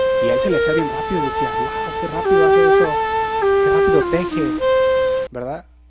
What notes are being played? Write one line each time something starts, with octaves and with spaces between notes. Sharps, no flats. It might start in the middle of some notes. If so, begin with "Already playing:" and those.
Already playing: C5
A#4
A4
G4
A4
G4
F4
D#4
C5